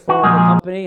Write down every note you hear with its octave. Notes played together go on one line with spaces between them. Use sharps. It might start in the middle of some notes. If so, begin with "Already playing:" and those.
F#4
A#2 F3 G#3 G#4
G#4